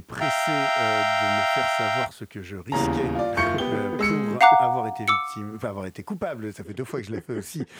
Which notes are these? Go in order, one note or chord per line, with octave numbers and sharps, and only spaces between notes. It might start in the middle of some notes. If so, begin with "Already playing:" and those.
E5 F5 G5 A#5
D#1 E2 C#3 A#5
F4 D5
F#1 F4 C#6 G6 C#7
B3 G4 G7
G#3 E6 C#7
F5 F#5 A#5 D6 F#6
D6 E6 C#7